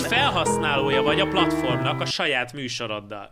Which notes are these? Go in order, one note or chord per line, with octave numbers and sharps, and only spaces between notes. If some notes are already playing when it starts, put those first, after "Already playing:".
Already playing: E2 C3 B4
E1
G#3 A#4
D#3
A4
D#2
D#3 E4
C3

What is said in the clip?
egy felhasználója vagy a platformnak a saját műsoroddal.